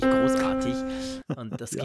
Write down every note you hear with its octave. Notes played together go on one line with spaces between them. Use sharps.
C4